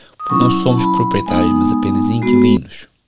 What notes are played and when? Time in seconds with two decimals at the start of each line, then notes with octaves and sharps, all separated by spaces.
0.20 D#6
0.30 F#3 C#4 E4 C#6
0.67 A5
0.78 B5
1.26 G#3 B3 D#4 G#5
2.22 G#3 B3 F#4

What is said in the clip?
porque não somos proprietários, mas apenas inquilinos.